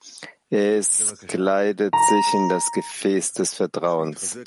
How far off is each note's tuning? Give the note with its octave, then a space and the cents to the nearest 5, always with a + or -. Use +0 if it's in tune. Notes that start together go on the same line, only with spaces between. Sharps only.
A#5 +5